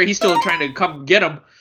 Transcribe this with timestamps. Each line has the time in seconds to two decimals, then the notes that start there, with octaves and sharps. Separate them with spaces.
0.21 E5
0.28 F5
0.35 A#5
0.42 C6
0.49 B5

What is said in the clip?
He's still trying to come get him,